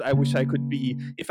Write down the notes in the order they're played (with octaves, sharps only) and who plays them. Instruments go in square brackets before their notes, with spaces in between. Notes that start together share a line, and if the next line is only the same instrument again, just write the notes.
[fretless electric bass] C#3 A#3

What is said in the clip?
I wish I could be. If